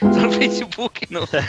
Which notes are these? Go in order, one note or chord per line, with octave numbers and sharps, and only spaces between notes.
G#3 B3 E4 F4 G4